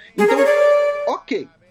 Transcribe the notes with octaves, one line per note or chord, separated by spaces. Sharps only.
G#4
A#4
C#5
D5